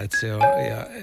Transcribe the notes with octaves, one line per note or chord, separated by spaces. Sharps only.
G#6
C#5 G#5